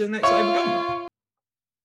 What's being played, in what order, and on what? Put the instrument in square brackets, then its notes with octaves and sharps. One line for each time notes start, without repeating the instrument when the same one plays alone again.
[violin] F4 [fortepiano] C#5 [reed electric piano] E5 F5